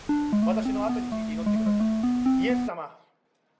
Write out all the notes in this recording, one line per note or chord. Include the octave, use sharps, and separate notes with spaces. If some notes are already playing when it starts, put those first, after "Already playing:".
D4
G#3
A3
C4
B3
A3
G#3
A3
G#3
A3
B3
C4
B3